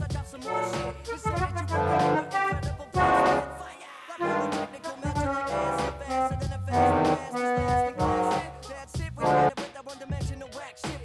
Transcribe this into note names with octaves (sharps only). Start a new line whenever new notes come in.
A#2 F#3 A4
A#4
A4
F4
F#4
F4
G2 D3 F3 E4
E4
D#4
G4
E2 C#3 F3 G#3 F#4
G2 D#3 G#3 F4
E4
D4
D4
C#4
D2 C#3 E3 G3
C4
E2 C3 D#3 B3
B3
G#2 D#3 F#3
D2 D3 F3 G#3 A#3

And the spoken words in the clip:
I got some more shit. They say that you will remember incredible blast spit. Like pyrotechnical melting like acid. Faster than a fast, but fast is last in class. It. That's it, we had it with that one dimensional whack shit.